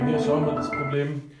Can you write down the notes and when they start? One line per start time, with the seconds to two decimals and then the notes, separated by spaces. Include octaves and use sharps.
0.01 B3
0.14 A3
0.29 D4
0.43 E5
0.57 E6
0.73 C7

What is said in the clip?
mir ist auch immer das Problem,